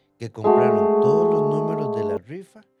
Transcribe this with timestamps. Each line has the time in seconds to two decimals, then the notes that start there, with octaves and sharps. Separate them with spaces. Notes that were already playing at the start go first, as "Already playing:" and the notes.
0.44 G#3 A3 F#4